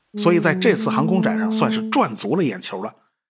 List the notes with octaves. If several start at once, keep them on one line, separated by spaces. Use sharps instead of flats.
G#3
F#3
A3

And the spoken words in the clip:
所以在这次航空展上算是赚足了眼球了。